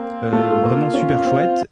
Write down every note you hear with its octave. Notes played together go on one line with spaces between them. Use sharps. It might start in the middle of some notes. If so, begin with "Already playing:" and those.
Already playing: A#3 C4
A3 F4
A#3
C#4
C4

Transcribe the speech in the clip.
Euh, vraiment super chouette.